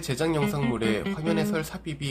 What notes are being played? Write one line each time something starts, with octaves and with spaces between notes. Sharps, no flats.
G#3
A#3
G#3
G3
G#3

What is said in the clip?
제작 영상물에 화면 해설 삽입이